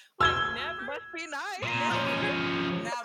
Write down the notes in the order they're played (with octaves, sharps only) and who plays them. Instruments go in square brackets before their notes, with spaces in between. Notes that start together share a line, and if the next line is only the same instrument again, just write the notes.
[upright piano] E6 G#6 G7
[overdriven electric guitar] A#2
F3 C#4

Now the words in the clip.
Like, never, Must be nice. never, Never.